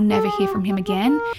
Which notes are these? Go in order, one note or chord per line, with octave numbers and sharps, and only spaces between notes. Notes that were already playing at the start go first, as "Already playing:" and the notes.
A4
G#4
G4
F#4
G4
G#4
A#4